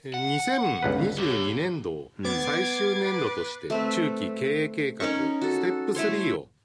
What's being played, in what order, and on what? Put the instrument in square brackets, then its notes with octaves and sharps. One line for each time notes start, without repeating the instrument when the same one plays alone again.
[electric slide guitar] F#5
[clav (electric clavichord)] G1 C#2 B4
[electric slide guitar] G4 C#5
[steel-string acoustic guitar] B3 [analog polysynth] D6 A6 C7 [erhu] G#6
[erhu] B4
[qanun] A3 C4 B4
C#4 D#4 A#4 C#6
F#4 A4
A3 E4 C#5 C6